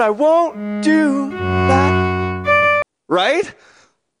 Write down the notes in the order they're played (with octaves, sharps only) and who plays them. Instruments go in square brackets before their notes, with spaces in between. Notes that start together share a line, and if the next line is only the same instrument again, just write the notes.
[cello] G#3
F#2 F#4
D5